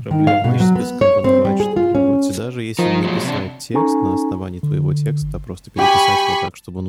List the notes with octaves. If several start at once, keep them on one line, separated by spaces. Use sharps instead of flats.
D#3
F5
B2
F#3
B3
C#5
C4
G3
G#4
F4
C#4
F3 D#4 A#4
A#2 F#3 G#3
C3 D4
C#4 D#4 A4 G#5 A#5 C#6
D3
G1
G4 G#5 B5 C#6